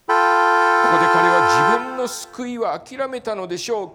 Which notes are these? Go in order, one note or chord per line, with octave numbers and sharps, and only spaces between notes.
F4 A4 G5 B5